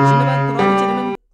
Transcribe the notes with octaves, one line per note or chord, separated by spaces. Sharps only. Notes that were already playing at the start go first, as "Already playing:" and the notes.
Already playing: C#3
G3